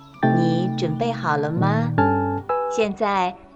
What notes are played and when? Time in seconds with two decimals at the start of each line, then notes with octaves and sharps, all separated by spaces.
0.23 C3 A3 D#4 G5 A6
1.57 A#2 D#3
1.98 G2 C#4 A4 G#5 A5 F6
2.49 B4 G#5 E6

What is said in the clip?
你准备好了吗？现在